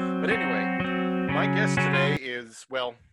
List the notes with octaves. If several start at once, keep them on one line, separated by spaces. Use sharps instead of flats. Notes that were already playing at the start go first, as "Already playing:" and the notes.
Already playing: F#3 C4
F#3 C4 F#4
F#3 C4
C#3 F#3 C#4
C#3 F#3 C#4 F#4
F4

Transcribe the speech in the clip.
But anyway, my guest today is, well,